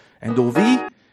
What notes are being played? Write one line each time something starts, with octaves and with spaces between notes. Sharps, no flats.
A#3 B3
D#4 F#4 G#4 A#4 D5 A#5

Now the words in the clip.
En door wie,